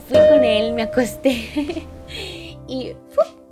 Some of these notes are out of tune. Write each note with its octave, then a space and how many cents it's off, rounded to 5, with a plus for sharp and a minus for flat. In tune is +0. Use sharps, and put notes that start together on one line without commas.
D#5 -25